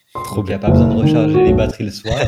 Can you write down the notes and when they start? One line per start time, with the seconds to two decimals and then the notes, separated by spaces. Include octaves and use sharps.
0.15 C6
0.67 F#1
1.02 D#3
1.34 F#4
1.47 B1